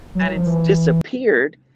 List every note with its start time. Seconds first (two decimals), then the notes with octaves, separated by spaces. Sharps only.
0.15 F#3
0.36 F3
0.46 E3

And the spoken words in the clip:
that it's disappeared,